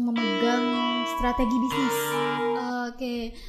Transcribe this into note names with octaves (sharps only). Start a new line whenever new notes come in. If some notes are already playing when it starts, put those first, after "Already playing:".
D4 E4 A#4
B5 C#6
D3 A#4
B3 G#5 E6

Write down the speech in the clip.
memegang strategi bisnis. Oke,